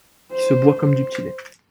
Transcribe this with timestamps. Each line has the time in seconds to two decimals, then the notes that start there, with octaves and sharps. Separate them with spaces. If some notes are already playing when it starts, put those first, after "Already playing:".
0.32 C5
0.81 C5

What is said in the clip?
qui se boit comme du petit lait.